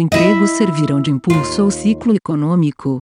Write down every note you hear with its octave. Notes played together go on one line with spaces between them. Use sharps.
E4 D#5
D#2 F4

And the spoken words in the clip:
emprego serviram de impulso ao ciclo econômico.